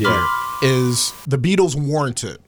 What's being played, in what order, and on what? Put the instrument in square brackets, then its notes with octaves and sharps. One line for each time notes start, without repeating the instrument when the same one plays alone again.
[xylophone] B5 C6 D6 F6 B6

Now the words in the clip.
yeah. here. Is the Beatles warrant it?